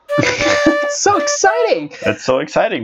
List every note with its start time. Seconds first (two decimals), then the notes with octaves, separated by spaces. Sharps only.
0.09 D5
0.24 B4
0.39 D5
1.14 D5
1.44 E5
2.03 E5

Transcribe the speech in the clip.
It's so exciting! It's so exciting.